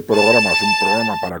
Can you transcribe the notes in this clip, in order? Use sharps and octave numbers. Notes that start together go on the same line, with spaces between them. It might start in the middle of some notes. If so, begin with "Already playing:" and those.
A5